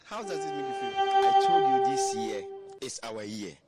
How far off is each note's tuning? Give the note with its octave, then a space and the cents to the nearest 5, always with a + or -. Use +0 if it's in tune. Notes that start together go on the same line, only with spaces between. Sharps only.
G4 +0